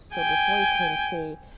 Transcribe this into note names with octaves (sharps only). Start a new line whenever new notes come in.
G5 G#5